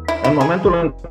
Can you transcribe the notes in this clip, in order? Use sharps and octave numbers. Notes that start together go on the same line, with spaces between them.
E4
E4
G#4